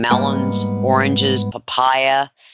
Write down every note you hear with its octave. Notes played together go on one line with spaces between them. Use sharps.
G#2 G3 A#3 B3 G5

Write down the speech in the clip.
Melons, oranges, papaya,